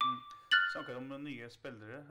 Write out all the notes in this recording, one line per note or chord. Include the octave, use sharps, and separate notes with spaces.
D6
F6 F#6 A6 F#7